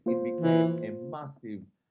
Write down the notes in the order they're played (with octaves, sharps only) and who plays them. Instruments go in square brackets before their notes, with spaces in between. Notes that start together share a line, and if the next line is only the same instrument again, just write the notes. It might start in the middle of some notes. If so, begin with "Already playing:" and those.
[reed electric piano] A#3 F4 C5
[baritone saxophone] E3